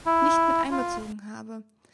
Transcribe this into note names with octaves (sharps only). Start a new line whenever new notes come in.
E4
F4